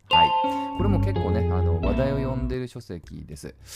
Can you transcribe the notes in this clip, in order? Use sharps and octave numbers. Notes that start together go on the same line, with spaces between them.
C5 A5 F7
C#4
G1
F2 G#4
A#1 B3 E5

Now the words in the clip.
はい。これも結構ね、あの話題を呼んでる書籍です。